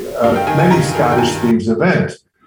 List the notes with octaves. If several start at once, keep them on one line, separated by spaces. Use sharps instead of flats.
G2 F5
G5
D#3 G#5
G#5
G2 A#5
D#3
G5
G2 G#5